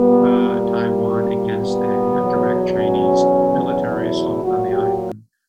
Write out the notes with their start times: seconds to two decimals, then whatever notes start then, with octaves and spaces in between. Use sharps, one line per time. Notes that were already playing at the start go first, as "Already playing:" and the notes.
Already playing: A#2 G3 B3
0.47 A#3
1.60 B3
2.17 E2 B2 F#3
2.73 C#4
3.87 E4
4.43 A#2 F#3 F#4
4.71 G4